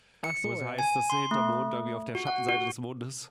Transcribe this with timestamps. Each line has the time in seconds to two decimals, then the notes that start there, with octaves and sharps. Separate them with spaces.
0.24 C#7
0.79 G#5
1.10 C6
1.31 A3
2.15 F#4
2.27 F#5
2.49 F#4